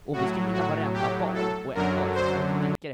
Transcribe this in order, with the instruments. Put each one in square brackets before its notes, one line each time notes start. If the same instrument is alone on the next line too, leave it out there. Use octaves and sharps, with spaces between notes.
[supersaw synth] A2 F#3 F#4
F#4
G4
A4
F#2 D3 F#3 A#4
C5